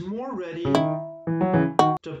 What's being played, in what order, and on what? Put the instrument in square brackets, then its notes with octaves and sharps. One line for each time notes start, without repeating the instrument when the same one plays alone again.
[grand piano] C#3
[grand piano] D#3 [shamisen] E4
[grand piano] E3
F#3
C#3 E3
[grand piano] D#3 [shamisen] F#4